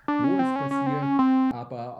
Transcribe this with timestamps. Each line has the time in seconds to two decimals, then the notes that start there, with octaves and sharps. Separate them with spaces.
0.08 D4
0.24 C#4
0.39 C4
0.56 C#4
0.71 C#4
0.87 C4
1.03 C#4
1.19 C4